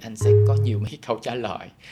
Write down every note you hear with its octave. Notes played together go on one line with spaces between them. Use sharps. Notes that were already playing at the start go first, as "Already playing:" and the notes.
G#2 G#4